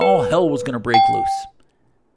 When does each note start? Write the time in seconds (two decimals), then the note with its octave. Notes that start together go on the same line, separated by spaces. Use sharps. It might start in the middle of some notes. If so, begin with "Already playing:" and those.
0.01 B4
0.94 G5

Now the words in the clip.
all hell was going to break loose?